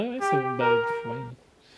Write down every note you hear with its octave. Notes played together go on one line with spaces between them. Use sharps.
G4
A#4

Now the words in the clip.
ouais, ouais, bah, ouais.